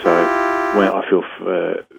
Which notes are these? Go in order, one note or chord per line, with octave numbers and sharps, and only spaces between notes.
E4 F4 G4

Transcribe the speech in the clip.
So when I feel for,